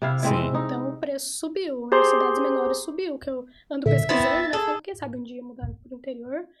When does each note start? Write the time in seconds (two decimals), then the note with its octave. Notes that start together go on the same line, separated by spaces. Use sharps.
0.02 C3 E4 F5
0.23 G#3 C4 E4
0.54 D#4
1.92 G4 G#4 C5 A#5 C6
3.86 A#2 D3 E5
4.09 B3 C4 E4 A6
4.53 G#4 A4